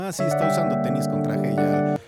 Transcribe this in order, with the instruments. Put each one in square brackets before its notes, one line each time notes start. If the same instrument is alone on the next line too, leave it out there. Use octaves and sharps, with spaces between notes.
[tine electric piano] D3 C#5 E5
D5 F#5
G3 E5 G5
A#3
D3
D3
G3
D3 D5 F#5
D5 F#5